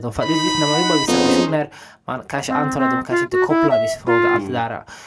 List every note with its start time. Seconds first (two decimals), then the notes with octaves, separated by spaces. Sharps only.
0.22 D#4 B5
0.73 F#5
1.08 F2 B3 C#4 D#4 G#4 C5
2.48 C4
2.77 C4
3.10 F4
3.31 F#4
3.49 E4
3.70 E5
4.06 F4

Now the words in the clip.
De, vet, när man jobbar med vissa personer man kanske antar att de kanske inte kopplar viss fråga. Allt det där.